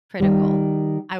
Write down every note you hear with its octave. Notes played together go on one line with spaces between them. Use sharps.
D#3 G3